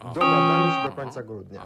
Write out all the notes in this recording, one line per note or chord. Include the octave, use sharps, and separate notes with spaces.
E3 C#4 F4 G5 D#6